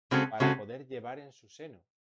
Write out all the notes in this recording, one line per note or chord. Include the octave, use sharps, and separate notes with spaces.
C#3 G#3 C4 F#4 A4
C#3 G#3 C4 F#4 A4